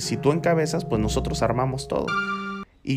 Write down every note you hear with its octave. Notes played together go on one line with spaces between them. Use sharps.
E2 C#3 F#3
B1
G3 D6 F6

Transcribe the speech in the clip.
si tú encabezas, pues nosotros armamos todo. Y